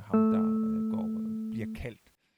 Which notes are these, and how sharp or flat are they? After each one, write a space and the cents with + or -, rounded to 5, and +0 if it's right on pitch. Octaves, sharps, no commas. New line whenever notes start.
A3 +0 E6 -10